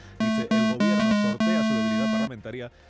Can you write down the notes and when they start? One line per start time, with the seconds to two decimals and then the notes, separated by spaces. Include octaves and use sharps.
0.20 A3
0.50 A3
0.80 G#3
1.00 A3
1.11 G#3
1.40 A3